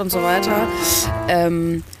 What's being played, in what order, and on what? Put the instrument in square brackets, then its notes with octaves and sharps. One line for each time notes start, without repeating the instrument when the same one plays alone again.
[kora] A#3 [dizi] F4
[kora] G3
E3
F3
E3
[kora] A2 [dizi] E4